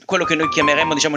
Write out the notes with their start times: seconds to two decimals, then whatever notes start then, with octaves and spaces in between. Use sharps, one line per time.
0.24 D#6
0.43 D6
0.61 C6
0.81 A#5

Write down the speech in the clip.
quello che noi chiameremmo, diciamo